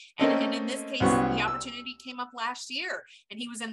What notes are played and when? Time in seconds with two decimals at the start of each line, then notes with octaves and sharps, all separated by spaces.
0.20 A3 A#3 C4 C#4 A4 D#5
1.00 C2 F#3 B3 C#4 C#6
1.48 E6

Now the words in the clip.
And and in this case the opportunity came up last year and he was in